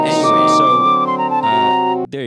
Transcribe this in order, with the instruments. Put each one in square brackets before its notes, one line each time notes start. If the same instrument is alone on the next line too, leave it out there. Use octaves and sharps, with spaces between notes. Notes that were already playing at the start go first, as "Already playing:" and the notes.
Already playing: [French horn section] C3 D#3 F#3 A#3 D#4 [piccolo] A#5
[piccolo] D6
[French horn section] D3 F#3 C4
[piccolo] C6
A#5
A5
A#5
[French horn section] C3 F#3 C4 F#4